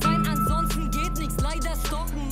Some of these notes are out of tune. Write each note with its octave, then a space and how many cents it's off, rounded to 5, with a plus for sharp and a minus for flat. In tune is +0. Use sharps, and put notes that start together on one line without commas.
D#3 +35 G#3 +0 E6 +0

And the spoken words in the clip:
sein, ansonsten geht nichts. Leider stalken